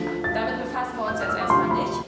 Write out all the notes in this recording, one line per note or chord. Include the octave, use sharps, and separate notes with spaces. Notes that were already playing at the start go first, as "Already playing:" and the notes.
Already playing: D2 D3 F3 B6
A6
G6
F6
E6
D6
D2 C3 F3 C6
B5